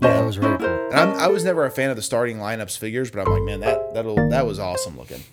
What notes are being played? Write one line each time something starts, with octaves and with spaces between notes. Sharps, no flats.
C#4 C5 D#5 A5
C#4 D#4 E4 C5
E4 A#4 C5
C#4 A#4 D#5 A5
A4
G#1 G2 A4 B5 C6
G4 G#4 C5 E5
G1 D#3 A#3 A#4 D5 A6
C5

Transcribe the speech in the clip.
Yeah, man. it was very cool. And I'm, I was never a fan of the starting lineups figures, but I'm like, man, that that'll that was awesome looking.